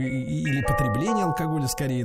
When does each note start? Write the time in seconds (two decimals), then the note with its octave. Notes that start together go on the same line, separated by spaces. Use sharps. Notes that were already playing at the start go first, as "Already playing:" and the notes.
0.04 C5 C#7
0.45 G#6 A#6 C#7 D7 E7 F7
0.63 B4 C5 D5 G#5 D6 A#6
1.06 A#4 B4 F#5 A5 C#6 F#6
1.78 C5